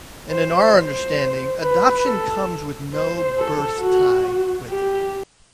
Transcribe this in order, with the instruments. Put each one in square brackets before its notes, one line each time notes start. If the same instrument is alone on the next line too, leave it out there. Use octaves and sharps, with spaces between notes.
[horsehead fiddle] C5
C5
B4
A4
C5
A4
F#4
G4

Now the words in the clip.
and in our understanding, adoption comes with no birth tie with it.